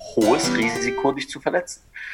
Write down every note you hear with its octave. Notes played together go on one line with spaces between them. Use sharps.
F2 E4 F4 C#5 F#5 G5
E3 G3 B3 C#4
D3 E3 A3 A#3
G4